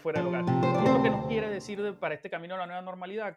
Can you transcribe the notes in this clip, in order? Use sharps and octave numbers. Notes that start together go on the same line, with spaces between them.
F3
C3
C5
D2 D5
C4 C5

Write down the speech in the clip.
fuera del hogar. ¿Y esto qué nos quiere decir para este camino a la nueva normalidad?